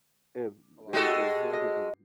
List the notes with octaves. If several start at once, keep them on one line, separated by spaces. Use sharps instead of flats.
G#3 F#4 G4 A4 D#5
D#5